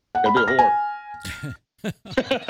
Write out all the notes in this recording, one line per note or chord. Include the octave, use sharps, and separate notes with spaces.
F#5
B5
F6
A#6
G#5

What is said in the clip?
gotta be a whore.